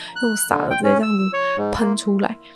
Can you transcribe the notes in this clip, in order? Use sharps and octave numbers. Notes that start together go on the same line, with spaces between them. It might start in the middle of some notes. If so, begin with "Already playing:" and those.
F#6
D3
G5
C#4
E6
E6
C#5
G#2
A#3